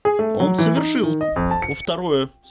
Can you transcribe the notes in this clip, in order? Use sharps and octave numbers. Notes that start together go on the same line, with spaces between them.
G#4
A3
F#3
E3
D#4
D#3
D#5
F2
A5
C#7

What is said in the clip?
он совершил второе